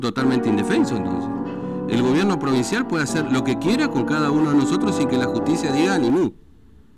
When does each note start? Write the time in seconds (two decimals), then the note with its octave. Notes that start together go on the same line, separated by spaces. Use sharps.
0.18 G3 A#3 D4 F#4 A#4
0.47 G3 A#3 D4 F#4 A#4
0.76 A#2 G3 A#3 C#4
1.04 A#2 G3 A#3 C#4
1.34 D3 F#3 B3
1.62 D3 F#3 B3
1.91 F#3 C#4 G4
2.21 F#3 C#4 G4
2.50 A#3 E4 G4 A#4
2.79 A#3 E4 G4 A#4
3.08 A#2 G3 C#4 E4 G4
3.37 A#2 G3 C#4 E4 G4
3.65 E3 A#3 D4 A#4
3.95 E3 A#3 D4 A#4
4.24 D3 G3 B3 D4
4.53 D3 G3 B3 D4
4.82 G2 E3 B3 D4 G4
5.10 G2 E3 B3 D4 G4
5.40 A#3 C#4 G4 B4
5.68 A#3 C#4 G4 B4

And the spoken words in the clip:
totalmente indefensos entonces el gobierno provincial puede hacer lo que quiera con cada uno de nosotros sin que la justicia diga ni mu.